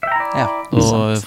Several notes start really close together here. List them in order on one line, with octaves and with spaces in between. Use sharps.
E5 G5 A#5 E4 D5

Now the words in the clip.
Ja, Og sant.